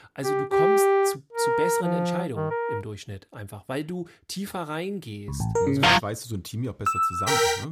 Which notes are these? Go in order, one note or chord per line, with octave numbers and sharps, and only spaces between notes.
G4
G4
A#4
F3
D#3
A#4
C#2
A1
A#4
C#3
G#1 F3 F#3
E6
A#4 G5 B6